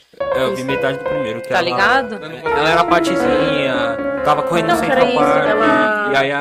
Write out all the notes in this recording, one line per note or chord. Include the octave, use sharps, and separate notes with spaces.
C#5
C5
B4
C5
B4
A#4
A4
F4
E4
C#4
B3
C4
C#4
C4
C#4
C#4
C4
C4
A3
A#3
B3
C#4
D4
D#4